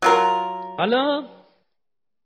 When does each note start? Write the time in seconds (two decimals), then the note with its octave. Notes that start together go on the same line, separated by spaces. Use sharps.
0.02 F#3 F4 A#4